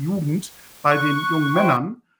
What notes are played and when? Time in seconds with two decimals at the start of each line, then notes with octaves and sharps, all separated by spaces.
0.91 C#6 F#6
1.54 E4 C5 G5